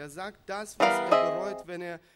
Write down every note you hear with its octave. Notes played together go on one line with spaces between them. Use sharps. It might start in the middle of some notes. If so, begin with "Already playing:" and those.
E3 G3 B3 A#4 F5
C4 G#4 D#5 E5